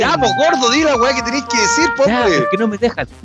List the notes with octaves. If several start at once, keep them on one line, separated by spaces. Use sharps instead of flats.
G5
D6
A#3
A#4
D5